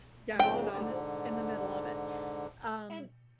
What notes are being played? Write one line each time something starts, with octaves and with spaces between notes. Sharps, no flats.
F2 G#2 C#3 G5
G#2 D3